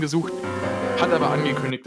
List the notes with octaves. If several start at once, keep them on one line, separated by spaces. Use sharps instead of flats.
F#3 C4
G2
A1
B3
F#3
D3
E2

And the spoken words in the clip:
gesucht, hat aber angekündigt,